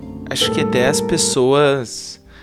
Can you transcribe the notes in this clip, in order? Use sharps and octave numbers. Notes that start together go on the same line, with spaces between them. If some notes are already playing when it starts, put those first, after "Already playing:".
Already playing: F#2 D3 A3 C4
A2 G3 A#3 A4
A#4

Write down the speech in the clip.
acho que até as pessoas